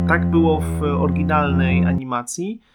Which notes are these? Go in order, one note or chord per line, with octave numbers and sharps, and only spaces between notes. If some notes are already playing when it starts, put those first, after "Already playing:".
Already playing: F2
E2
F2
F2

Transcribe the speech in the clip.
Tak było w oryginalnej animacji.